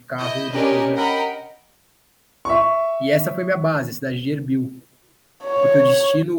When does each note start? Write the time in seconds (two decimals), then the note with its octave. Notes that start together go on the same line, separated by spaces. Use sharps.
0.18 E4 D#5 G6
0.52 C#4 D4 G4 A#4 B4 D#5
0.96 A#4 D#5 F#5 G5 A#5 B5
2.45 E5 C#6
5.44 C#5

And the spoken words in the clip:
carro depois no Iraque. E essa foi minha base, a cidade de Erbil, porque o destino,